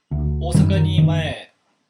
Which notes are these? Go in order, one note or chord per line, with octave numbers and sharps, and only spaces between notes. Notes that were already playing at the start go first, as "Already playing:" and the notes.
D2
F#2 D#3 G3
D#3
F#1 D#3